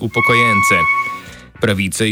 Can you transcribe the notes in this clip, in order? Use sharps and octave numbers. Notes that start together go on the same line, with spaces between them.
C#6